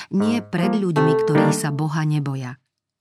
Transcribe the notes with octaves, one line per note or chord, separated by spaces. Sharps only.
G#2
F3 A#3
C3 A3
D#3 G3 A#3 D4